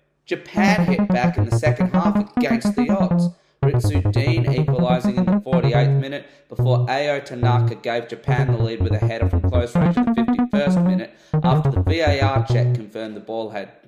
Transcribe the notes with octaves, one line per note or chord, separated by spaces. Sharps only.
G#3
F#3
F3
F#3
G#3
F#3
F3
G#2
A#2
B2
F#3
F#3
G#3
G#3
B3
A#3
G#3
B3
G#3
F#3
F3
C#3
B2
G#2
F#2
G#2
A#2
B2
B2
C#3
D#3
C#3
F3
F3
G#3
F#3
F#3
G#3
F3
C#3
C#3
B2
A#2
C#3
C#3
B2
A#2
F#2
G#2
A#2
F#2
F2
F#2
F2
F3
D#3
F3
B3
A#3
A#3
B3
B3
G#3
F#3
F3
F#3
D#3
F3
C#3
D#3
C#3
F#2
F#2
F#2
G#2
A#2
B2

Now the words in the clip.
Japan hit back in the second half against the odds, Ritsu Doan equalising in the 48th minute before Ao Tanaka gave Japan the lead with a header from close range in the 51st minute after the VAR check confirmed the ball had